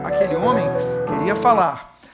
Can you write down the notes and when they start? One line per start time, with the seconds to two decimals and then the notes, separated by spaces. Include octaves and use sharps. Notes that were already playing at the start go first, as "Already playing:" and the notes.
Already playing: D2 D3 F#3 B3
0.09 D5
0.20 C#5
0.31 B4
0.42 E1 E2 B2 F#3 C#4 B4
0.53 C#5
0.64 C#5
0.75 B4
1.07 F#1 F#2 E3 A3 D4 A4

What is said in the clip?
Aquele homem queria falar.